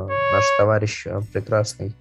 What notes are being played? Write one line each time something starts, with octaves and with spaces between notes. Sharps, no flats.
C#5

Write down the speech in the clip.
наш товарищ прекрасный